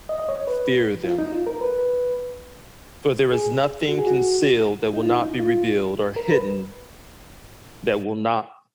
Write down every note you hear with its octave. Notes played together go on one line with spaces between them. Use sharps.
D#5
D#5
C#5
B4
F4
D#4
F4
A#4
B4
G#4
F#4
G#4
F#4
D#4
F4
D#4
F4
A#4
B4